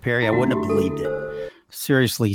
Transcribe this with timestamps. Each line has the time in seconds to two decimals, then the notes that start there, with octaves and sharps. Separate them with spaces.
0.22 E4
0.32 D3 A3 D4 F#4
0.51 G4
0.69 A4
1.05 C5